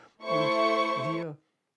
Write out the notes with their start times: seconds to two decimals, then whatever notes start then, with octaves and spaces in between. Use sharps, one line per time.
0.24 A3 E4 C5 C#6